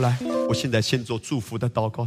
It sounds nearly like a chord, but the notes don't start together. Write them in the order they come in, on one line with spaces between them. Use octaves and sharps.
B3 E4 D5 C5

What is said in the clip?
来，我现在先做祝福的祷告。